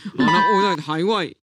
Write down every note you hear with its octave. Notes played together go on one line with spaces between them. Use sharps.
A6
B5
G6